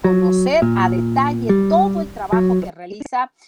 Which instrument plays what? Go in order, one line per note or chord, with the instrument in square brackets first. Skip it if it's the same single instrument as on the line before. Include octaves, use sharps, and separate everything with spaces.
[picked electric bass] F#3
A#2
G3
F#3